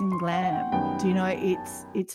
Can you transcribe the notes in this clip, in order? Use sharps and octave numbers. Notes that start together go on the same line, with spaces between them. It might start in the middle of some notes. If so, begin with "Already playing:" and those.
Already playing: A1 C#6
C6
F#5
F#5
G5
F#2 D#3 G3 B3 G5
A5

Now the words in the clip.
and glam. Do you know? It's it's